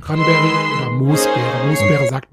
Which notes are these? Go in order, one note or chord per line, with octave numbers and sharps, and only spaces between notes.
D#3 G#3 B4 C6 E6 C7
A#3 C#4 D#4 G#4 C5
C#5 C7